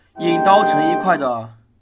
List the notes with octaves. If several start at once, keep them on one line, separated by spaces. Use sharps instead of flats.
F#1 D3 G3 D#4 C5 G5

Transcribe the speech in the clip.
引刀成一块的